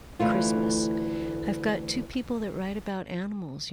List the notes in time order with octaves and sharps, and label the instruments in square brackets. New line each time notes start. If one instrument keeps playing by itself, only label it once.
[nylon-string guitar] D2 E3 A3 F4